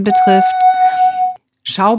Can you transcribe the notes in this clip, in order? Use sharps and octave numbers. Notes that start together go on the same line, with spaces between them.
F#5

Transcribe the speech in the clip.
betrifft, schau